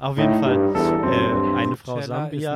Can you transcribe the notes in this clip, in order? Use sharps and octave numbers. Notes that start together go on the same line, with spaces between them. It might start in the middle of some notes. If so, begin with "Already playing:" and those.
A2 D#4
G2 G3
E2 A4
F#2 C4
G2 C4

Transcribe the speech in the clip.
Auf jeden Fall äh, eine Frau Coachella ist Sambia.